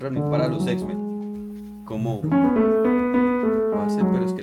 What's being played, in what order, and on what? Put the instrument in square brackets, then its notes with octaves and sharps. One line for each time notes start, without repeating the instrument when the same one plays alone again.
[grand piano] D3
E3
F#3
G#3
C#4
B3
A3
B3
B3
A3
G#3
F#3